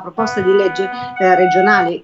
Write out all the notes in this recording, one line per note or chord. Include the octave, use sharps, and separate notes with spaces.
B3
F#5